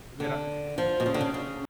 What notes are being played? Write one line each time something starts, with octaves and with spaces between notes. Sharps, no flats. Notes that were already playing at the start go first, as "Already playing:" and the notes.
D3
F3
B2
C#3
D3
C#3
C#3